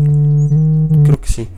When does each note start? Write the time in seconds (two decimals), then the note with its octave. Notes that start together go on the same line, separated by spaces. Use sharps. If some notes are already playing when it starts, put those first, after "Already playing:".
Already playing: D3
0.50 D3
0.56 D#3
0.89 D#3
0.97 D3